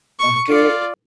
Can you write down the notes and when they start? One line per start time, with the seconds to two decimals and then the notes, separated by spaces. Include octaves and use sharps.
0.19 C#6
0.49 F4 D5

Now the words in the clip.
por qué